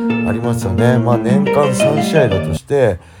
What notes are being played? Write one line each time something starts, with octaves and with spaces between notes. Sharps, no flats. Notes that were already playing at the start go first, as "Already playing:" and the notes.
Already playing: A#3
A#2 A4
A#2
A#2
A#2
A#3
A2
A2
G3
G3 A#4
G3 C5
A2 D#5
G3 F5
D#2 D#5
D#2 D5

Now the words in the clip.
ありますよね。まあ年間3試合だとして